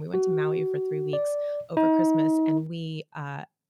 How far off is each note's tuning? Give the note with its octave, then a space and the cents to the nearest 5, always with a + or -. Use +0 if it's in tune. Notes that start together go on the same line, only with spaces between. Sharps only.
F#4 +25
D5 -5
D#4 +35